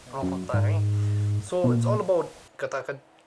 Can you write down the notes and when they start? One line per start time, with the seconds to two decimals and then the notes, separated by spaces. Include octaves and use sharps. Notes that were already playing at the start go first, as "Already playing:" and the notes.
0.22 F#2
0.54 G#2
1.64 B2
1.75 A#2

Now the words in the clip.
Kalau kung ta hai. So it's all about kata kat